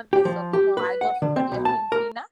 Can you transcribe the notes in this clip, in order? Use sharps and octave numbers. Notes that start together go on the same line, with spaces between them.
G4
F3
G4
B4
F#5
D3
C4
B1
A5
A#4